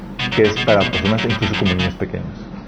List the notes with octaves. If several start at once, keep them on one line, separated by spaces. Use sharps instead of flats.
B2
F#2
A2
B2
E3
B2
A2
A2
F#2
A2
A2
F#2
A2
C#3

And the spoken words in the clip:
que es para personas incluso como niños pequeños.